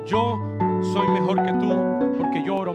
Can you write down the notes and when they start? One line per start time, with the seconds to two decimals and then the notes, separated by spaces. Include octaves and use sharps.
0.13 G#2 B5
0.60 F#3 A5
0.99 B5
1.08 F#3 A5
1.38 F#5
1.54 B3
1.70 C#5
2.01 C#4 B4
2.23 G#5